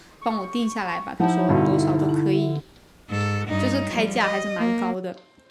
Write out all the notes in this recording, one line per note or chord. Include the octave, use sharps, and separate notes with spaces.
C#6
F3 D#4 E4 F#5 A5
G2 B2 D3
G#2 A4
G2 D#4
F3 G3
D#5
A#3